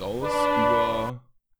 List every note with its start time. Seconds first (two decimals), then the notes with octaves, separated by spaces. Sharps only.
0.23 D4 B4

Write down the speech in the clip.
raus über